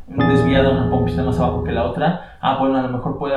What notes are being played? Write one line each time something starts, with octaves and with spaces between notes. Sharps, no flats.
A#1 E2 G#4 A6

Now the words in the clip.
desviada, una pompi está más abajo que la otra, ah, bueno, a lo mejor puede